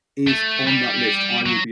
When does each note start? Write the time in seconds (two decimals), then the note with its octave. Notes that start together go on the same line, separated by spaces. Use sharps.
0.28 A3
0.67 G3
1.46 F#3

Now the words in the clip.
is on that list. I will be